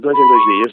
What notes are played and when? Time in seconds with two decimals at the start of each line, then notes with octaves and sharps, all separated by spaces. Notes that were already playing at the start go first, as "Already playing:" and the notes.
0.13 B5
0.35 C#6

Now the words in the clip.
dois em dois dias,